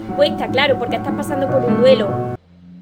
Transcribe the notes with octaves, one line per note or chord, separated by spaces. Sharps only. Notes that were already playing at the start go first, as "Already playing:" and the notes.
Already playing: A2
F#3
A2
A2
F#3
A2
A2
F#3
B2
A3
A3
B2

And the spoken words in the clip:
Cuesta, claro, porque estás pasando por un duelo.